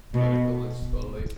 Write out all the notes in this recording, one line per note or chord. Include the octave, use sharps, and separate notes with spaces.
B2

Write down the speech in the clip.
political instability.